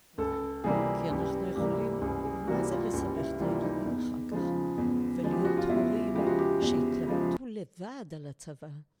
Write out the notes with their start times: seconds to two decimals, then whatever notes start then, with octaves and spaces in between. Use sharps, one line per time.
0.18 C#2 A4
0.64 C3 E3 G3 A#3 G#4
1.10 C#2 G4
1.56 C3 E3 G3 A#3 G4
2.01 C#2 G#4
2.25 G#4
2.47 C3 E3 G3 A#3 F#4
2.71 F4
2.93 C#2 G4
3.17 E4
3.39 C3 E3 G3 A#3 F4
3.62 D#4
3.86 E2
4.31 C#3 F3 G#3
4.78 E2
5.23 C#3 F3 G#3
5.32 G4
5.45 F#4
5.57 F4
5.69 E2 E4
6.15 C#3 F3 G#3 G4
6.27 F#4
6.39 G4
6.62 E2
7.07 C#3 F3 G#3